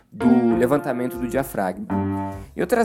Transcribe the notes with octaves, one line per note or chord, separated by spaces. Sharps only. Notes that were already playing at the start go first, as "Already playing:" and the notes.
A#3
F3
G2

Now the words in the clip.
do levantamento do diafragma. Outra